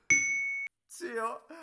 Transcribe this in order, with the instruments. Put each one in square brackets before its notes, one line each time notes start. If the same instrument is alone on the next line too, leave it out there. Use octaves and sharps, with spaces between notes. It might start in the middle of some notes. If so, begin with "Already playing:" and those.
[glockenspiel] C#7